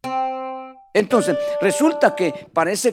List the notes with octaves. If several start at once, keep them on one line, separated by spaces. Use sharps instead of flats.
C4
D4